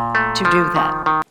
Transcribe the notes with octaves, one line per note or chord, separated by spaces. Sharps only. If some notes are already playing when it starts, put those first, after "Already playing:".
Already playing: A#2
A3
F3
D#3
D#3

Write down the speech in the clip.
to do that.